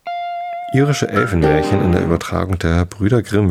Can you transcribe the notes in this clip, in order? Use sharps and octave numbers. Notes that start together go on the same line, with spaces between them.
F5
G3 E6 F6
D4 G4 A#4
C3 F3 G#3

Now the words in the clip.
irische Elfenmärchen in der Übertragung der Brüder Grimm.